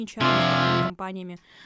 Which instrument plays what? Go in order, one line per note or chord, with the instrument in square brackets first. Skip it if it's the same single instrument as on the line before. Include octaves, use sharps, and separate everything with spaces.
[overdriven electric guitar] C3 F3 [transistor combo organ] D4 F5 G#5 [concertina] F4 E5